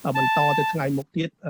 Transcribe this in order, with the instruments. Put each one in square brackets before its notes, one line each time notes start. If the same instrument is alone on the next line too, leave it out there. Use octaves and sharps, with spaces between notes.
[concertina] A5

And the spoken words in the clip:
បន្តទៅថ្ងៃមុខទៀត